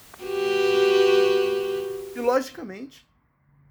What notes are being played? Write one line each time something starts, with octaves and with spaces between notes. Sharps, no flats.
F#4 G4 B4